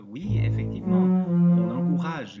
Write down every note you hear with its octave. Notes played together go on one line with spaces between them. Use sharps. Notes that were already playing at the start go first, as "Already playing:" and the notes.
A1
F#3
F3